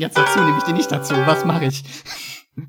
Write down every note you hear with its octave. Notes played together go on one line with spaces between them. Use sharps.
C#4 G4 B4
A#4
B4
C#4 G4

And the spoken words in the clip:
jetzt dazu, nehme ich den nicht dazu, was mache ich?